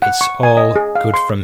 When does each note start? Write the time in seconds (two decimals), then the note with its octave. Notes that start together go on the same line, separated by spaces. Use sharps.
0.02 F#5
0.21 C#6
0.43 G#5
0.57 D#5
0.76 G#4
0.95 F5
1.14 C6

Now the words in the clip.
it's all good from